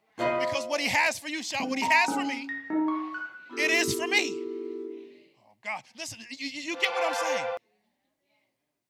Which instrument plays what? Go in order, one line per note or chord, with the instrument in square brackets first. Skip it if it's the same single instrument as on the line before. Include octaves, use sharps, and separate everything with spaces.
[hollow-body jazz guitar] F4 C5 D#5 B5
[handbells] C4
A#5
C#4
A#6
D#4
C#6
F#6
[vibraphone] B3 D4 E4 F4 G4 A4
[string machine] B4 C5 F5 G5 A5 D6